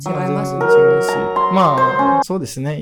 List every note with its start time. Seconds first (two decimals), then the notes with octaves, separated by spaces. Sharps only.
0.06 F#3
0.61 A#4
1.08 A#5
1.36 C6
1.77 C5
1.99 C#4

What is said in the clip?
違いますもんねあ全然違うし。まあ、そうですね。